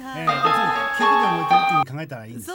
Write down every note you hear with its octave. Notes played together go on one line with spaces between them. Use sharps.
C5 F5 D#6
A4 G#5
C#5
G#4 A5 C#6
G5
G5 D#6